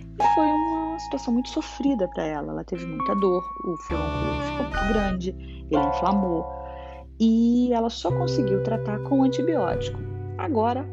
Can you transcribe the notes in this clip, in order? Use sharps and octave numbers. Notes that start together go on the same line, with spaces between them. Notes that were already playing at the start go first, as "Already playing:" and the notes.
G#5 A#5
C#6
D2 D4
E1 D#5 G5 F#6
C5 C#5 F5 F#5 A5 B5
C3 B4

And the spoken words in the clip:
e foi uma situação muito sofrida para ela. Ela teve muita dor, o furúnculo ficou muito grande, ele inflamou e ela só conseguiu tratar com antibiótico. Agora